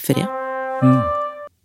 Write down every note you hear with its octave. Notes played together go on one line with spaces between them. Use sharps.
C4
D5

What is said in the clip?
fred, Mm.